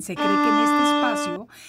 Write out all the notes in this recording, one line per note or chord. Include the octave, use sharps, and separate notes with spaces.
D4